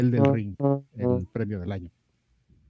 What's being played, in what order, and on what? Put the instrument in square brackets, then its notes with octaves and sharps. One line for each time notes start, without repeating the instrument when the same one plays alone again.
[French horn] C#3
C#3
B2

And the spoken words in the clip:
él del ring, el premio del año.